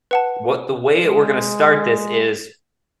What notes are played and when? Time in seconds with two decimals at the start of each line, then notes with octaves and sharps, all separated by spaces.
0.11 B4 F#5 A5
1.05 G#3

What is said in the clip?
what the way we're going to start this is,